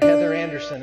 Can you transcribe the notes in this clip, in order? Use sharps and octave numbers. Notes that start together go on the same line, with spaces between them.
D4